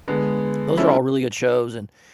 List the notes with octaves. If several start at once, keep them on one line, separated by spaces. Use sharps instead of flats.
D3 G#3 B3
F#3 C#4 E4 A4